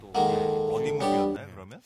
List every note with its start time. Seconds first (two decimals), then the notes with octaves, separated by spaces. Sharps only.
0.15 D#3 G#3 A#3 A4 F#5
1.01 G3 B3 D4 G4 C#5 D5